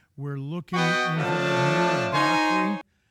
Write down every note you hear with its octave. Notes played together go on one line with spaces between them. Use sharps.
B3 F#4 B4 D#5 G5
F3 A3 C#4 D4 A5
D#4 C5 C#5 G#5 A#5